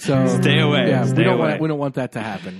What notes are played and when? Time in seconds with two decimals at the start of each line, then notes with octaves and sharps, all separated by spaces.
0.14 C3 F#3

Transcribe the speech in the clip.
So Stay away. Yeah, Stay we don't away. want we don't want that to happen.